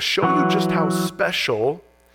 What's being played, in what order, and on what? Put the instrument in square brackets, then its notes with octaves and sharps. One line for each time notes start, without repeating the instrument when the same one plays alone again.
[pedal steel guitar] E3 F#3 F#5 C#6